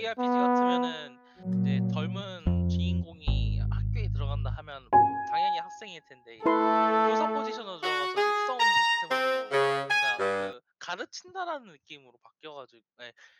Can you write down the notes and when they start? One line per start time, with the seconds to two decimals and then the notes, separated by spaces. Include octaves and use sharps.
0.19 B3
1.38 A#2 F#3
2.47 F2
3.28 G#1
4.93 G#5
6.46 A3 E4 A4 B4 C6
7.83 F#4
8.16 G#4
8.59 A#5
9.10 C4
9.52 C#3
9.89 G#5
10.18 G2